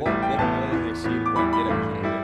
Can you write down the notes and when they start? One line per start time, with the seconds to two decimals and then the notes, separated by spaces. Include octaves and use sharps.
0.06 A1 A2 G3 E5
0.22 G5
0.38 A1 A2 E3 B3 E4 A5
0.71 E2 E3 B3
1.04 A2 E3 B3
1.26 D6
1.36 E2 E3 G3 E4 B5
1.53 B5
1.69 A1 G2 E3 A3
2.03 G3 E4